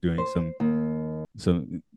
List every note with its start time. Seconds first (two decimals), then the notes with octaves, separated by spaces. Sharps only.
0.18 C5
0.60 D#2